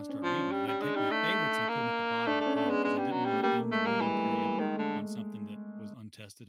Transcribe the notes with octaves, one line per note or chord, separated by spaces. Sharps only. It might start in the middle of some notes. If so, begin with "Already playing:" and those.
Already playing: D4
C#4
F3
C#4
G3
G3 C#4
G#3 D4
G3 D#4
A3
A#3
A3 D4
A3
C#4
A3
G#3 B3
G#3
G3
F#3
G3
A3
G3 A#3
A3
G#3 A3
G3 A#3
E3 G#3
A3
A#3
G3
D#3 G#3
D3 A3